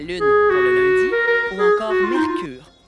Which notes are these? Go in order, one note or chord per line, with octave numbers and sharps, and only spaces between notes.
G#4
F#4
A#4
A#4
G#4
F#4
F4
D#4
F4